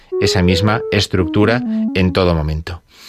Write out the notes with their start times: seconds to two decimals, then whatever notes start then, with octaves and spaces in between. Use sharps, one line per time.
0.12 F#4
0.25 G#4
0.37 A4
0.50 B4
0.73 A4
1.19 D#4
1.43 B3
1.66 A3
1.88 C#4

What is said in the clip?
esa misma estructura en todo momento.